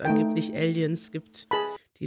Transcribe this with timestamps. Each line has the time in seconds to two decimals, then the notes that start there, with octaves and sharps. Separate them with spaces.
0.05 A3 D#4 G5
1.51 G#4 A5 B5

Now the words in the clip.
angeblich Aliens gibt, die